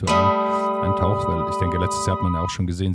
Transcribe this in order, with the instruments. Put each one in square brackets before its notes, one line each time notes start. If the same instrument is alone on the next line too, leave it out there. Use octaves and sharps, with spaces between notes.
[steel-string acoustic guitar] G3 A3 [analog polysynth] B5 D#6